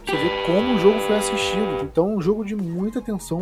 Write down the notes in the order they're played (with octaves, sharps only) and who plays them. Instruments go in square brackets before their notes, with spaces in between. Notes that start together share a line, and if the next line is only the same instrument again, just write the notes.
[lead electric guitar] G4 B4